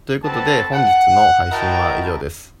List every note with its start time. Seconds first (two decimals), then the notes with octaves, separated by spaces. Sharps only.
0.24 C4 F#4 A4 B4 A5
0.73 F#5
1.50 E4 F#4 A#4 D#5 G5 A5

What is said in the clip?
ということで本日の配信は以上です。